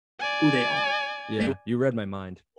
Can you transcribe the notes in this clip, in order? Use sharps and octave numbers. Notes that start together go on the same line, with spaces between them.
D5 G#5